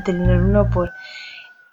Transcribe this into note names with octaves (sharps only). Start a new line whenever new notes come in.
A#1